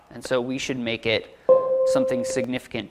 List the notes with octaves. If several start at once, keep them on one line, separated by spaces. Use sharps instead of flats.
C5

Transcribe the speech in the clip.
And so we should make it something significant